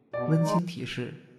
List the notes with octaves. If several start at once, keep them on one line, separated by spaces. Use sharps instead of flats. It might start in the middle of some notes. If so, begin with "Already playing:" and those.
B2 D5
G#3 D#4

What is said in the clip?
温馨提示：